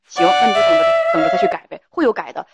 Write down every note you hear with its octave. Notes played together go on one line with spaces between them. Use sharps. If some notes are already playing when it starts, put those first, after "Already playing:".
D5 F#5
E5
C#5 F5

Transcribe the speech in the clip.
行，那你就等着他，等着他去改呗，会有改的。